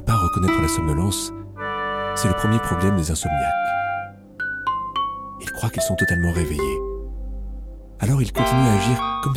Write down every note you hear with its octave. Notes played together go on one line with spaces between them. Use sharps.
D#6
E4
D3 G3 A4 B4 D5
F5 G5
F#6
C6
C#6
G6
E5
A6
F#4
G4
A#3 G4 E5 G5 C6
C#6 D#6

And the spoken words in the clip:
pas reconnaître la somnolence, c'est le premier problème des insomniaques. Ils croient qu'ils sont totalement réveillés. Alors ils continuent à agir comme